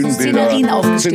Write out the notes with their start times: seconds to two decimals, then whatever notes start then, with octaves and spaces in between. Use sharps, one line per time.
0.03 A3 C4
0.33 A3 C4
0.63 A3 C4
0.83 F3 A3